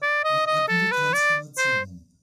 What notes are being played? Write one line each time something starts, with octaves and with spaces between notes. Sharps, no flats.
D5
D#5
D#5
A4
B4
D5
C5